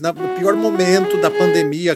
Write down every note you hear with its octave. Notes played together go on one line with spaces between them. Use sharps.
F#4
E4
F#4
G#4
G#4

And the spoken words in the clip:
na- no pior momento da pandemia,